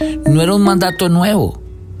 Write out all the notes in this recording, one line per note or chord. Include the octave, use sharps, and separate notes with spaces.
D#4
D#4
F4
A#6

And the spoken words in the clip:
no era un mandato nuevo,